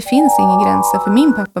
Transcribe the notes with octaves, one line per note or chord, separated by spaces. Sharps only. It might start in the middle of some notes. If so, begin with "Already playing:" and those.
D5 G5
G#5
B4 A#5
D6
F#4 C#6
C6
B4 B5
A#5
B4 E6
F#6
D#4 F#6
F#6